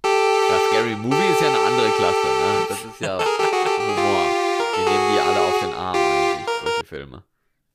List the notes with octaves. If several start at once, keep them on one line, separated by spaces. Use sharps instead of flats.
G4 A4
G4 A4
A4
G#4 A#4
G4 A4
F#4 G#4
G4 A4
G4
G#4
F4 G4
A#4
A4
F#4 G#4
F4 G4
A#4
A#4